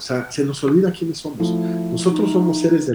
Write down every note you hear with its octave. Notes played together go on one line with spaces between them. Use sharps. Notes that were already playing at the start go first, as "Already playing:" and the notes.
F3 A3 E4
D#4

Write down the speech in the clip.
sea, se nos olvida quiénes somos. Nosotros somos seres de